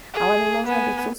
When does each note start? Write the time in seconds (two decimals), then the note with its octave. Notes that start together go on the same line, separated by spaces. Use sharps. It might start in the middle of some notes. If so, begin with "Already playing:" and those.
0.14 G#4
0.66 B3 G#5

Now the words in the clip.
ale my môžeme byť